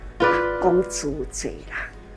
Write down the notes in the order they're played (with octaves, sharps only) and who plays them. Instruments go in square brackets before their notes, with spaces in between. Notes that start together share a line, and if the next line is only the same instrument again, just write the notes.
[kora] F4 B4 D5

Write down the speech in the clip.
啊，讲助者啦，